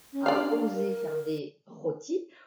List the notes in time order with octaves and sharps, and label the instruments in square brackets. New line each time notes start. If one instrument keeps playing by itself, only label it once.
[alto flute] C#4
[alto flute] D4 [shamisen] D5 F5
[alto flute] A#4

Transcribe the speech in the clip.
à oser faire des rôtis